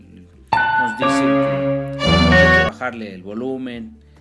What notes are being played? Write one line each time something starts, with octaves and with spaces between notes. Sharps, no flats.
A5 F#6
C#3 C#5 D6
E2 F#3 D5
F#4 C#5